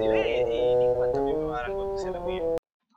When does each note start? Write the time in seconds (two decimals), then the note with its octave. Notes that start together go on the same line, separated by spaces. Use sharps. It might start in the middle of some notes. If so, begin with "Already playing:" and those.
Already playing: A2
0.23 A#2
0.34 B2
0.45 A#2
0.58 B2
0.95 B2
1.13 C#3
1.31 D#3
1.67 G3
2.03 F#3
2.14 F3
2.26 F#3
2.39 E3